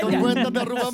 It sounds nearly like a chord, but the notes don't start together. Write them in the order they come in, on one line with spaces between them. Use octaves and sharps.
G3 F#4 C4 F#3 A#3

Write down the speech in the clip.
con Calla. cuentas de Rubén